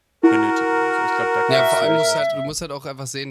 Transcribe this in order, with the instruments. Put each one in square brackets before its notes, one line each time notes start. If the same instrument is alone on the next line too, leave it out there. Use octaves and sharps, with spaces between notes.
[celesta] E4 [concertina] F#4 [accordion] A#4
[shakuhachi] E5